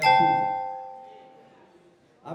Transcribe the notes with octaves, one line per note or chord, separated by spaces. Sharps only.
C5 G5 A5 C7